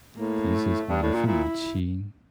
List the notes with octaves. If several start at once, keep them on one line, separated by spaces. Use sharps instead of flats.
A2 A#3
A3
G2 D4
A2
A#2
A#2 E4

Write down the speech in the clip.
第一次成为了父母亲，